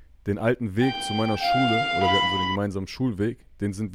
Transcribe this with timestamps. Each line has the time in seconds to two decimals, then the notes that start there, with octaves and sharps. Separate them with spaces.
0.80 G5
1.42 F5
2.03 B5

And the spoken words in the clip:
den alten Weg zu meiner Schule, oder wir hatten so den gemeinsamen Schulweg, den sind